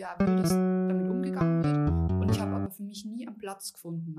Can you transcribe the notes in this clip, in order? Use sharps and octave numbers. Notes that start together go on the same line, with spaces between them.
G3
F#3
E3
F#3
E3
D3
E2
F#2
A2
G2